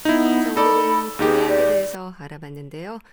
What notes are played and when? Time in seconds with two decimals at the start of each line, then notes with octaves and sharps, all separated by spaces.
0.05 B3 D#4 E4
0.56 D#4 A4 D5 B5
1.19 D#2 D#4 G4 G#4
1.49 D5